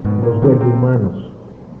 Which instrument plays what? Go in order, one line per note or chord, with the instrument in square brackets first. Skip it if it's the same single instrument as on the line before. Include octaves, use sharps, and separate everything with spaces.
[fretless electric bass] G#2 [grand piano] B2 B3
[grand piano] A#2 A#3
[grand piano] C3 C4 [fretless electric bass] D#3 F#3
[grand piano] C3 C4